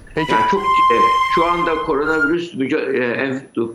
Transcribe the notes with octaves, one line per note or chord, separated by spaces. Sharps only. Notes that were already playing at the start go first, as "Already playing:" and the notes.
B5
C6
F6